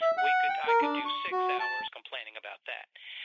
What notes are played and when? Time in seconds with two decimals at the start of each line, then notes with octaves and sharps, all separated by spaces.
0.01 E5
0.17 F#5
0.49 G5
0.67 A#4
0.82 D4
1.05 C#6
1.31 F#4
1.60 A5